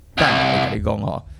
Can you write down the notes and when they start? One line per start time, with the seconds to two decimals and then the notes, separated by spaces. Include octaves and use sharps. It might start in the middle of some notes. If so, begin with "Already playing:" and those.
0.18 C2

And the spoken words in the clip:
大脑也跟你讲哈，